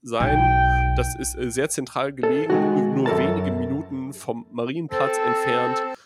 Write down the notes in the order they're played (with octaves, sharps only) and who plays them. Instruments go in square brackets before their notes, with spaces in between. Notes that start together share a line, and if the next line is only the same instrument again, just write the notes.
[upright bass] B1 [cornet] G5
[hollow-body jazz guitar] A4
D#3 G#3 F#4
F#2 A4 A#4 A5
[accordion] C4 A4